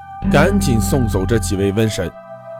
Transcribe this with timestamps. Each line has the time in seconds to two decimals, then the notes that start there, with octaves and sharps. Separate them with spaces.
0.22 F1 G3